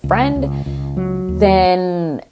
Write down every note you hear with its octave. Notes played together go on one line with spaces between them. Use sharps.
C#2
C#2
C#2
F#3
D#2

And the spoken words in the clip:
friend, then,